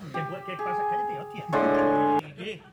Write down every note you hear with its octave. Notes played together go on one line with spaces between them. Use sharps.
G4
G#4
A2 D3 G#3 C6
G#4